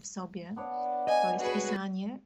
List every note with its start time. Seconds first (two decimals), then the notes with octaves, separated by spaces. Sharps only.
0.56 B3 D4 C#5
1.07 D#5 G#5
1.38 F#4 G#4 B4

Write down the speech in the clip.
w sobie, to jest pisanie